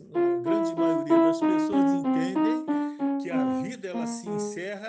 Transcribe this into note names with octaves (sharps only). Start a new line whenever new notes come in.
F4
E4
E4
E4
D#4
C#4
C4
D#4
D4
C#4
C4
A#3
G#3